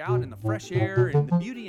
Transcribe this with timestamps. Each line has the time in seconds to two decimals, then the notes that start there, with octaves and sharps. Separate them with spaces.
0.08 B2
0.44 A2
0.75 B2
0.79 A2
0.97 B2
1.14 D3
1.31 F3